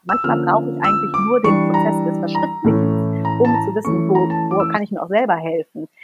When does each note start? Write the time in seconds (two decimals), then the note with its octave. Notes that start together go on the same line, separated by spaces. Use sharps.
0.09 E6
0.24 D3 F3 A#3 C#4 F6
0.84 E6
1.14 D6
1.44 E3 G3 D4 C#6
1.74 A#5
2.35 A#5
2.65 A2 E3 A3 C#4
3.25 A#5
3.45 A5
3.54 A#5
3.85 E3 A3 C#4 C#6
4.15 A#5
4.30 A5
4.51 D6
4.60 E6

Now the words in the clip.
Manchmal brauche ich eigentlich nur den Prozess des Verschriftlichens um zu wissen, wo, wo kann ich mir auch selber helfen.